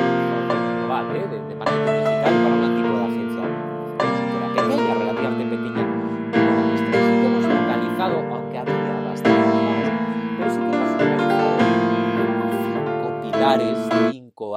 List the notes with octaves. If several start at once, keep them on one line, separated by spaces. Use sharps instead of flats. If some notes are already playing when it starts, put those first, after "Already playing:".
Already playing: C3 F3 A#3
A#2 F3 A#3 D5
D3 A3
D3 A3 D5
E5
E5
A#2 F3 A#3
A#2 A3 A#4
D3 F3 A3
C3 G3 A#3 D5
A#2 A3 D5
A#4
A#2 A3 A4
A2 E3 G3 A#3
A2 E3 G3 A#3
A#2 G3 A#3
E4
A2 F3 A#3 D4
D3 G3 A#3
D3 G3 A#3
A2 G3 A#3 E4
A2 E3 A#3
A#2 G3 A#3 F4
F4
D4
E4
D3 G3 A#3 D4
F4
G4
A4
A2 F3 A#3
A2 G3 A#3 F4
G4
F4
G4
F4
D3 A3 G4
F4
A#2 A3 E4
A#2 A3 E4